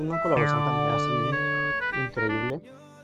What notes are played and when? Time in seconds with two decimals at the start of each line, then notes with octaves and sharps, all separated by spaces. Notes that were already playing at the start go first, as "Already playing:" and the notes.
0.12 E5
0.36 D3 D5
1.32 C#5
1.81 B4
1.92 G4
2.17 A#4
2.29 D4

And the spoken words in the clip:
una colaboración también así increíble.